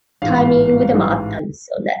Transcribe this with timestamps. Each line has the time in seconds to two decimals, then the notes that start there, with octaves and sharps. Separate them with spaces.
0.22 A1 G#2 E3 F5
0.94 A1 G#2 E3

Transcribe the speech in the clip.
タイミングでもあったんですよね。